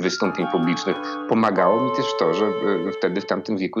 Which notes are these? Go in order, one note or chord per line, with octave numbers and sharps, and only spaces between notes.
F6
A3 D4 G#4
G#4 F5 G5 C#6
D3 G#4
D3 B4
A4 C#5 A5 C6